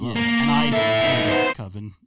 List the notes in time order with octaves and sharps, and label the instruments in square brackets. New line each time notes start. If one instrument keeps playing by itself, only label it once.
[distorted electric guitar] A#3
[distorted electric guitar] E4 A4 [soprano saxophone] E5
[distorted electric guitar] B3 D#4
[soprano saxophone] B3 [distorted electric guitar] C5 C6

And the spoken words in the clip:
well. Yeah, and I hated Coven.